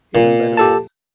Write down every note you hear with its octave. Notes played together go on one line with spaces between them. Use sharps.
A#2
G4 A4 A5